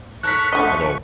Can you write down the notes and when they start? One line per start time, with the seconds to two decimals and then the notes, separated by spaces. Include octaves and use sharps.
0.23 A4 A#4 C#5 C#6 F#6 B6
0.53 D3 F3 A3 D#5 G#5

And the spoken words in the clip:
Although,